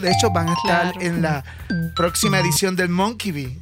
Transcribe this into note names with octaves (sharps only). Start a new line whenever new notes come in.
F5
G2 G5
C6
A#5
A5
E3
E3 G6
E6
D3 D6
A#5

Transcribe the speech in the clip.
De hecho, van a estar Claro. en la próxima edición del Monkey Bee.